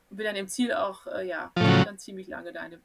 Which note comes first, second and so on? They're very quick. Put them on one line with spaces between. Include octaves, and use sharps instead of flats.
F3 A2 C#3 F#3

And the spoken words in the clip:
Und bin dann im Ziel auch, äh, ja, habe dann ziemlich lange da in dem